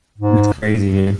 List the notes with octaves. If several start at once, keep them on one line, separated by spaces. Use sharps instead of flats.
G#2